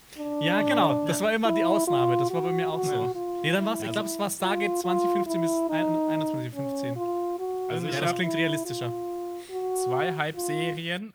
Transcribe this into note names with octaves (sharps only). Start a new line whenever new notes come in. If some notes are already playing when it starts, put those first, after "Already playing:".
D4
E4
F4
F#4
F#4
F4
E4
F4
F4
E4
D#4
C#4
F4
F#4
F4
E4
F4
F#4
F4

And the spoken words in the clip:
Ja, genau. Das Ja. war immer die Ausnahme. Das war bei mir auch so. Ja. Nee, dann war es, ich Also- glaube, es war Stargate 2015 bis ein- 21.15 Uhr. Also, ja, ich das klingt realistischer. zwei Halbserien.